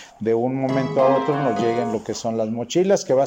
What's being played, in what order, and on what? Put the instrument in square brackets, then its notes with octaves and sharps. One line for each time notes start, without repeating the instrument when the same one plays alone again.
[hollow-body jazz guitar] D#2 G#2 G#4 [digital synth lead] E5 [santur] B5 C#6
[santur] A#3 C5 G#5 [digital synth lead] C4 [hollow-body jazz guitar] G#4 B4
[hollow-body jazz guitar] E5
[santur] C#5 F#5
[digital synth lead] G#4 [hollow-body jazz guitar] B4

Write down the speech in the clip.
de un momento a otro nos lleguen lo que son las mochilas, que va a